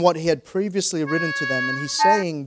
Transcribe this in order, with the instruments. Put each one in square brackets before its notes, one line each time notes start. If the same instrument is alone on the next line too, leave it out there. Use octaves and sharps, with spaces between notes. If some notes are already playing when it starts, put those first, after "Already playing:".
[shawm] C#5
[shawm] D#4 [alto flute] A5